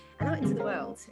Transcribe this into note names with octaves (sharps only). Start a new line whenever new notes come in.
G#2 D#3 E5 G#5
D3 E3 G3 G#3 A#3 C4
G#3 C4 C#4 A#4 F5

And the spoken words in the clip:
and out into the world.